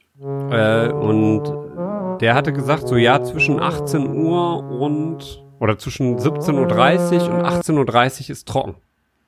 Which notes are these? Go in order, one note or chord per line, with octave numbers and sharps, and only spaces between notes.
C#3
D3
F3
G#3
F#3
C#3
B2
C#3
D3
F3
D3
C#3
C#3
B2
D3
F#3
F3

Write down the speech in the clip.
Äh, und der hatte gesagt, so ja, zwischen 18 Uhr und, oder zwischen 17.30 Uhr und 18.30 Uhr ist trocken.